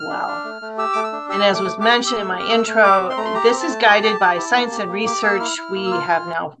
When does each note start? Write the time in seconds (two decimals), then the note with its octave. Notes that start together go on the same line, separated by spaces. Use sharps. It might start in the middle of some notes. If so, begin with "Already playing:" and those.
Already playing: F6
0.09 D4
0.27 D4
0.44 A3
0.62 A3
0.78 G4 E6
0.93 A3 D6
1.04 E6
1.13 D4
1.29 G4 E6
1.47 A3
1.55 D6
1.64 A3
1.81 G4 D6
1.98 G4
2.07 E6
2.15 A3
2.33 G4
2.40 F6
2.50 A3 E6
2.66 A3 F6
2.83 G4 D6
3.00 C4
3.10 C6
3.17 A3 A#5
3.25 C6
3.34 G4 A#5
3.52 C4
3.61 A5
3.69 A3
3.86 G4
4.03 G4
4.20 G4
4.37 E4
4.55 A#3
4.71 G4
4.88 A#3
5.06 G4 D6
5.23 A#3 E6
5.40 E4 F6
5.58 E4
5.75 A#3
5.86 E6
5.91 F4 F6
6.08 F4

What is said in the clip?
well and as was mentioned in my intro, this is guided by science and research. We have now